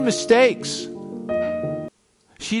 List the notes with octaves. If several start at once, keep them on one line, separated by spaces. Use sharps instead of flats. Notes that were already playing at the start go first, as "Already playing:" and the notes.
Already playing: D3 D#5
F4
G3
A#3
D3
F4
G3
A#3
F2 D#5
D#4
D#3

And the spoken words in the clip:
mistakes. She